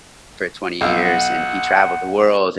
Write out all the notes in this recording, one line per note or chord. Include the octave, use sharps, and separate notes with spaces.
B1 F5 E6
F#5